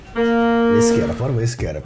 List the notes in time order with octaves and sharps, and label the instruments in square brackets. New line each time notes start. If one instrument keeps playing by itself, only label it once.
[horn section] A#3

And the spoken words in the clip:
Wees scherp hoor, wees scherp.